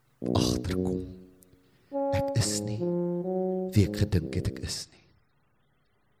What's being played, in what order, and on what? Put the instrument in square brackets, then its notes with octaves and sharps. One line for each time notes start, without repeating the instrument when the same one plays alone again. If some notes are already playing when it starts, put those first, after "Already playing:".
[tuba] B1
F#2
[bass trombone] C#4
G#2
F3
F#3
G#2
C2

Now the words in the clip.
agterkom ek is nie wie ek gedink het ek is nie.